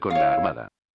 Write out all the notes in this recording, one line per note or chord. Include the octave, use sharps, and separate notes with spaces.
E4 C#5 F5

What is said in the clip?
con la armada.